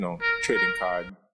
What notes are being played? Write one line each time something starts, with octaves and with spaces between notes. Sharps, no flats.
A#4
A#4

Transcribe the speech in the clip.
know, trading card,